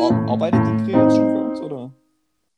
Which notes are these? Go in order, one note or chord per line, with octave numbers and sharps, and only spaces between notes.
A2
A2
A2 C4 D#4